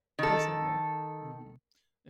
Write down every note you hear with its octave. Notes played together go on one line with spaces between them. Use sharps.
D#3 A4